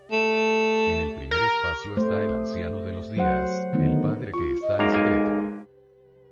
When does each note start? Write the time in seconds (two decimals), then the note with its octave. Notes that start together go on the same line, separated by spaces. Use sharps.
0.12 A3
1.31 A#4
1.97 A3 C5
3.16 F#3 C5 F#5
3.73 D3 D#3 A3 B3 D#4
4.34 F4 C#6
4.62 D#5
4.79 F#2 G#3 A#3 D#4 A#5
4.92 B1 A#3 G#5